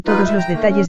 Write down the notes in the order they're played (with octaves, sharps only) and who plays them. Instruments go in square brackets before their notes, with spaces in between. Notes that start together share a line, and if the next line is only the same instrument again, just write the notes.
[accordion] G3 D#4 F4 B4
G#3 E5
G5 A#5
D#3 A3 A#3
C#4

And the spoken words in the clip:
todos los detalles